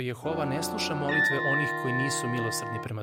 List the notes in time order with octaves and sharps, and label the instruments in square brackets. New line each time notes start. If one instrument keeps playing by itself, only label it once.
[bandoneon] F2 F#3 D4
[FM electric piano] A6 A#6
[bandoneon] D#3 F4